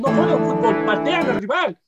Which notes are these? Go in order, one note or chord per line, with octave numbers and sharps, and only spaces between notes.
E2 D3 E3 A3 D4 A4
E3
E3 G3 D4